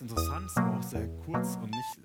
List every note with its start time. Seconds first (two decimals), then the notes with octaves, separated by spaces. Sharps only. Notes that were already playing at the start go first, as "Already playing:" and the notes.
0.17 E2 D#6
0.56 B2 F#3 A#3
0.95 E2
1.34 B2 F#3 A#3
1.73 A5